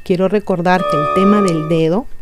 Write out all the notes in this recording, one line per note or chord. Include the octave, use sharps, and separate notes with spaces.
D2 D5 D6 D#6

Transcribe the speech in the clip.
quiero recordar que el tema del dedo,